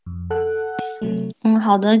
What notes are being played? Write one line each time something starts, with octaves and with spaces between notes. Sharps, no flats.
F2
A4 F#5 F#6
C3 F#3 A3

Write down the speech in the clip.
嗯，好的。